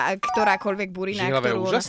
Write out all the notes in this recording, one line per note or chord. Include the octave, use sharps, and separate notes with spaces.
D6
F#5
A#5
G#5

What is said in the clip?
ktorákoľvek burina, ktorú,